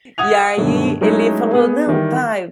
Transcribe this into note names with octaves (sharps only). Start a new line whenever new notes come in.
F#5 D#6 G#6 F7
G2 B2 D3 D#3 F#3 A3
F#3 G#3 A3 C#4 D#4 E4
B3 G#4
D#3 E3 G3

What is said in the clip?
E aí ele falou, não, tá,